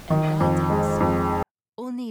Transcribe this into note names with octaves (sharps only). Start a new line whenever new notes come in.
D#3
F2
G#3
F2